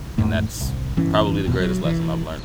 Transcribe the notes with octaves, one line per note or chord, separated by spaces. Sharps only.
E2 G#2 A3
C2
G1 E3 C#4
A#1 E2 B2
F#3
E3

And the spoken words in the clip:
and that's probably the greatest lesson I've learned